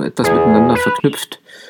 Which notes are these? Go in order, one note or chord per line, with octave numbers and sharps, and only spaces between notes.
E2 G#4
B4